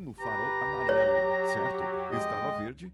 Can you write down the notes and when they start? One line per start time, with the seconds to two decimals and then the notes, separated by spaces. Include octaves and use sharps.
0.20 G1 G4 B4 A#5
0.89 F#3 C#5
2.12 F2 D3 G#3 D#5 G5